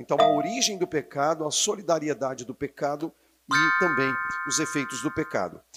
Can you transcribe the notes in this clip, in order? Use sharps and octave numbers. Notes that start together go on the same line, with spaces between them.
E5 F5 D#6
C6 D#6 F6 G6 A6 C#7